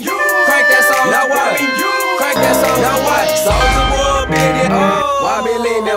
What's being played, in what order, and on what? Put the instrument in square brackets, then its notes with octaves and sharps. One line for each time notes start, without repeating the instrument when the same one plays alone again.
[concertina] D5
[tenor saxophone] F4
C5
[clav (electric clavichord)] C2 [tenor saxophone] G3 [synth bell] D#5
[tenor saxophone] D#4
[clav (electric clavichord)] G5 [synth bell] D#6 G7
[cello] D#3
G3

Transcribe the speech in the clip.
You. Crank that soul. Now why me? You. Crank that soul. Now what? Soldier boy, been it. Why me lean that?